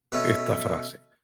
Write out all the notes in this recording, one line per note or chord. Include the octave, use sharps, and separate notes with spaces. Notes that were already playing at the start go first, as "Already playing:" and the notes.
B2 A3 C#4 B4